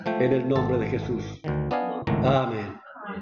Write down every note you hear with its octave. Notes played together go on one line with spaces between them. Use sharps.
F3 A3 G5
G#1 A4
D2 D3 D#3
B3 D4 D5 D#5 F5 G#5
G#1 C#2 A2 D#3 A3 A#5